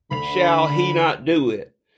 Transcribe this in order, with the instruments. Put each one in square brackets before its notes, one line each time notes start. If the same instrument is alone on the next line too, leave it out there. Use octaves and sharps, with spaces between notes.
[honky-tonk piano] D2 C7 F7 [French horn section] D3 [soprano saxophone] B5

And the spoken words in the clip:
shall He not do it?